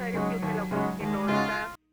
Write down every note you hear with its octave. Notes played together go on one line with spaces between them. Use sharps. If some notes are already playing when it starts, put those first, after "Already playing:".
Already playing: F#3
C#3 G#3 D#4 F#4
D#2
C#3 G#3 D#4 F#4
D#2 G#3
C#3 G#3 D#4 F4 F#4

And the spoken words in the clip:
de aire frío que lo, que lo está